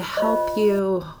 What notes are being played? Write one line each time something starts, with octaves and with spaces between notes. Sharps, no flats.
C5 D#5
F4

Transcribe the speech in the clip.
help you